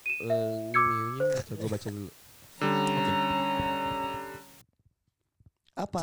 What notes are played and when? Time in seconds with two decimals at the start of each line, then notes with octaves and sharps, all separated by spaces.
0.06 D#7 E7
0.30 E5
0.74 D6 E6 G#6 C#7
1.20 C5
2.61 D3 G3 C#4 A#5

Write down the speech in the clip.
eh nyim nyim nyim gue baca dulu. Oke. Apa?